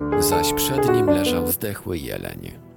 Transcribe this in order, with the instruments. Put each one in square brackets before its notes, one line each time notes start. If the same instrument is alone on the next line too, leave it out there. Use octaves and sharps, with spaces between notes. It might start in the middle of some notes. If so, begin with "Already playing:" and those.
Already playing: [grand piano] D2 D3
G#4
A4
G#4
F#4
D4
B3